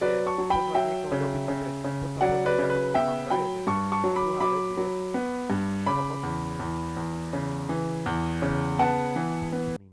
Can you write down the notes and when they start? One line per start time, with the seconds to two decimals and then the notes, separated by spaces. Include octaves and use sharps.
0.01 F#3 B4 D5
0.26 A5 C#6
0.38 F#3
0.50 G5 B5
0.75 F#3 E5 G5
1.12 C#3
1.48 C#3
1.84 C#3
2.21 F#3 D5 F#5
2.46 B4 D5
2.58 C#3
2.70 B4
2.94 B3 E5 G5
3.30 F#3 G5 B5
3.67 G2 A5 C#6
3.92 A5 C#6
4.04 F#3
4.16 B5 D6
4.40 F#3 B5 D6
4.77 F#3
5.14 B3
5.50 G2
5.86 C#3 B5 D6
6.23 E2
6.60 E2
6.97 E2
7.33 C#3
7.69 E3
8.06 E2
8.42 C#3
8.79 B3 F#5 A5
9.16 E3
9.52 B3